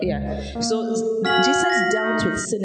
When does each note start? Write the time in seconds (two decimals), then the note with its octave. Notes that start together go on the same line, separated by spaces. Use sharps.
0.04 C#2
0.55 A#3
1.25 F#4 F5 G#5 F6 B6 F#7
1.70 A#6 B6
2.01 A3 D#4